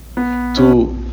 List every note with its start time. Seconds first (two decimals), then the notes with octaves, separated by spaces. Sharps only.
0.17 B3
0.57 C#4